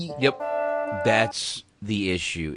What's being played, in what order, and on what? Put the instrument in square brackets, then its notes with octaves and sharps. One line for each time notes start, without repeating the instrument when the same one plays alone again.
[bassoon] D3
C4
[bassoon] D4 [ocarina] E5
[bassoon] D4
[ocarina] G#5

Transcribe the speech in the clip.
You, yep. That's the issue.